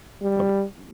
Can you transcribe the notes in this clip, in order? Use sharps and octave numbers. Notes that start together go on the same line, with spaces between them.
G3